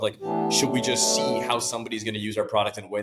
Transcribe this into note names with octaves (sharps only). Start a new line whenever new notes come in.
A2 E3 B3 D4 G4
B2 F#3 A3 D4
B2 F#3 A3 D4 G4
F#4
E5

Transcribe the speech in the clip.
Like, should we just see how somebody's going to use our product in a way